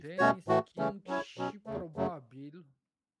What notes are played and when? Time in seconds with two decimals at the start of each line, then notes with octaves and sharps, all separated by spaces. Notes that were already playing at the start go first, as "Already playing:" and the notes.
0.18 B2 A3 C#4 F#4 C#5
0.48 A2 E3 A3 F#4
0.78 C#3 E3 A3 C#4
1.07 F#3 C#4 E4 C#5
1.37 B2 F#3 C#4
1.66 E2 C#3 A3
1.96 F#2 C#3 F#3 A3